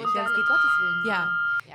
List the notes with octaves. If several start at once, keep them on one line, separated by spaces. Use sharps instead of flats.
D#6
F6
F6
D#6